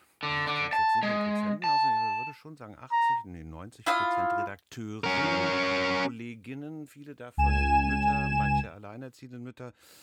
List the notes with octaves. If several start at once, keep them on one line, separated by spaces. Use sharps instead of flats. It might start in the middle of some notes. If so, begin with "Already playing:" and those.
D3
D3
A5
G#3
A5
A#5
E4 F4 F5 D#6
C#4 A#4
C#2 G#5 E7